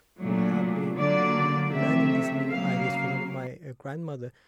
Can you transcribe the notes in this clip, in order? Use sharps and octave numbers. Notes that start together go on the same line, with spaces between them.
A#2 F#3 A3 D4
D3 F#3 A#3 D5
C3 F3 A3 C4 E5
C#3 F#3 A#3 F5